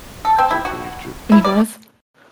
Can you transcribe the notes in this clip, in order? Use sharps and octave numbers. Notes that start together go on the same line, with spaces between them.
A4
C4
E4
F#4
E4
D5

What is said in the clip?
Sagt die Richtige. Ich weiß.